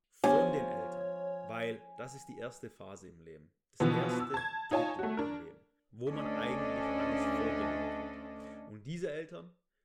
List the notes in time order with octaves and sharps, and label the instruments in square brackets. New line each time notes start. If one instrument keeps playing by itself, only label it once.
[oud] F3 [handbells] B3 D4 G4 [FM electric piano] C#5 [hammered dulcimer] G#5
[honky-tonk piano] B2 D3 E3 F3 B3
E6
A5 G#6
D#4 F4 C#5 G#5 A5
A3 F#4
D4 A#4
[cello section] D2 C#4 D4 A4 D5 D#5